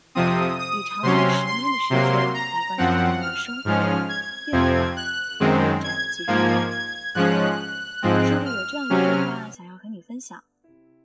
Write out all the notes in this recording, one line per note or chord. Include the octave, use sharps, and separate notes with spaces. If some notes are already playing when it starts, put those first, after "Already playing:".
F2 C3 F3 C4 D#6
D#6
C3 F#3 C#4 C6
C6
C3 F#3 A#3
A#5
F#2 F3 C4 F#5
F6
G#2 F3 G#3 C#4
G#6
F2 C3 F3 C4
F#6
F#2 D#3 G#3 C4
G#6
G#2 F3 A#3
G#6
G#2 F3 G#3 C#4 F#6
G#2 F3 G#3 C4
F6
C3 F#3 C#4